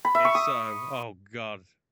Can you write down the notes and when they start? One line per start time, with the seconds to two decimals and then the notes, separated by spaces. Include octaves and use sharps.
0.05 B5
0.15 E5
0.25 C#6
0.35 D#6